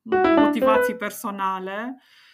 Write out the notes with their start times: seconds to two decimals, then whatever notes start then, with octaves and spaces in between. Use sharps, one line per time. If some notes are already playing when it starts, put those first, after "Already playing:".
0.12 F#4
0.24 E4
0.37 D4
0.62 C4
0.74 B4